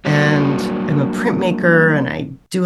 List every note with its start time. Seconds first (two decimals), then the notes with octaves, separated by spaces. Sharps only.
0.05 F#3 G3 A#3 D4 F#4 C5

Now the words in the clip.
And I'm a printmaker and I do